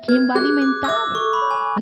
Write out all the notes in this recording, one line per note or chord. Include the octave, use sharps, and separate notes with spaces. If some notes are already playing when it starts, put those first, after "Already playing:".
Already playing: E5
B4 G#6
G#4 F#6
G#4 D6
E6
E5 D6
A4 C#6
B5
C#5
G#5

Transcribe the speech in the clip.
quién va a alimentar? ¿A